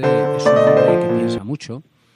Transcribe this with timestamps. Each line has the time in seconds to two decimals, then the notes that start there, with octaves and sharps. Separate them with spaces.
0.03 D3 C5
0.24 D3
0.45 A3 D5
0.56 D#5
0.66 D3 D5
0.77 C5
0.88 F3
1.09 A#2